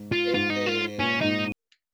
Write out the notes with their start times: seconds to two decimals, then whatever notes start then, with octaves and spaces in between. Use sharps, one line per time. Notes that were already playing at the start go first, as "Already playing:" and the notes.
Already playing: G#2
0.12 F4
0.34 G#2 F4
0.50 D#4
0.66 F4
0.99 A#2 C#4
1.21 G#2 D#4